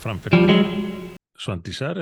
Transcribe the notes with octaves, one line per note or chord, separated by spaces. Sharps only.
F3 G3
F#3 G#3